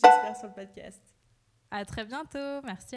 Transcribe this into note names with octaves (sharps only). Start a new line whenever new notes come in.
B4 F#5 A5